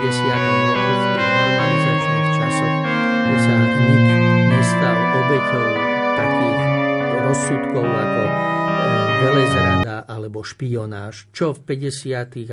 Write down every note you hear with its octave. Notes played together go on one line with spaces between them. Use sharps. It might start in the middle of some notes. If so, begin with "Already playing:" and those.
Already playing: B2 B3 B4
B2 C#5
G3 B4
C4 C5
D#3 C#5
D#3
C4
A#3 C5
A#2
A#2
F3
E4 D5
B3
G#3
B3
C#3
C#3
B3
C#3
G3 D#5
E3 D#5
G3
C#3
F#2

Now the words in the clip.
E, roku v tých normalizačných časoch sa nik nestal obeťou takých rozsudkov ako e, velezrada alebo špionáž, čo v 50.